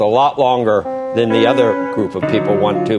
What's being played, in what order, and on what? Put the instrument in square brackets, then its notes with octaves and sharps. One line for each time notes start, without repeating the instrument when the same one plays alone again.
[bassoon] C4
[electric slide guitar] C#4 [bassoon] B4
[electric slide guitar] D3 F#3 [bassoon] D#4
[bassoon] F4